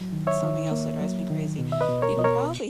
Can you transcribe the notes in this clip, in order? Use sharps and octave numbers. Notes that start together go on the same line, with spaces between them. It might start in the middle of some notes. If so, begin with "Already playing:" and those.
Already playing: F#3
D#3
C#5 E5
D#3
A#3
F#3
D#3
B2
E5
B4 D#5
B2
A#4 C#5
B2 D#5
A#4 C#5